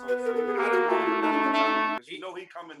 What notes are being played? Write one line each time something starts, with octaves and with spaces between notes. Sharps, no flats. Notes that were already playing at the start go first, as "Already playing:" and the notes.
Already playing: B3
B4
A#4
A4
G#4
A#3 G4
F#4
A3 F4
F4
E4
A3 D#4
D4
C#4
A3 D4
D#4